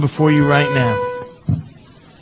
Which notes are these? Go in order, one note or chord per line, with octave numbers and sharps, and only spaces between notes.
B4